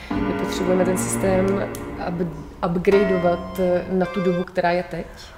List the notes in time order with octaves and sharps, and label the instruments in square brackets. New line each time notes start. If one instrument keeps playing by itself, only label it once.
[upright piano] G2 C#3 [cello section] A#2
[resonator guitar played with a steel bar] F#2 [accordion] C6
[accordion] C5 D6